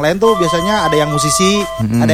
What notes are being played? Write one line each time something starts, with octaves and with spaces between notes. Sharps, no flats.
E5 C6
D6
C6
D6
C6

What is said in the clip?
lain tuh biasanya ada yang musisi ada